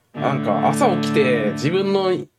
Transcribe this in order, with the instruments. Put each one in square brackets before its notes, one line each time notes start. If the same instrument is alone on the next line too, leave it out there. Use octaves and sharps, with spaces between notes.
[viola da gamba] A2 D3 A3